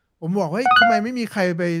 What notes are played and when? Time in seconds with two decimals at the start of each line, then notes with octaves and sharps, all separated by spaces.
0.66 F#5
0.71 D#6
0.76 F#6
0.82 F5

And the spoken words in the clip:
ผมบอกเฮ้ยทำไมไม่มีใครไป